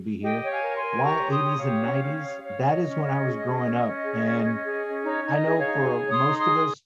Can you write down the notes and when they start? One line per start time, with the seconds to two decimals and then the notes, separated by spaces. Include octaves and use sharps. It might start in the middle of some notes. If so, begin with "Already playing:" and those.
0.22 G4 D#5 G5
0.43 C#5
0.49 F5 G#5
0.63 A#4
0.76 G#5 C6
0.83 A#4
1.03 G4 A#5 C#6
1.23 C#5
1.30 C6 D#6
1.44 G4
1.57 C#5 F5
1.63 G4
1.84 C#4
2.04 C#5
2.24 C#5
2.44 C#5
2.64 C#5 D#5
2.85 C#4
3.04 C#4
3.25 G#4
3.45 C#4
3.64 C#4
3.84 C#4
4.04 G#4
4.24 C#4
4.44 C#4
4.65 G#4
4.86 C#4
5.05 D#4 C#5
5.25 D#4
5.32 D#5
5.45 G#4
5.58 C#5 F5
5.66 D#4
5.85 G#4
6.06 C#5
6.12 C6 D#6
6.26 D#4
6.39 C6 D#6
6.46 G#4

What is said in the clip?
be here. Why 80s and 90s? That is when I was growing up. And I know for most of us,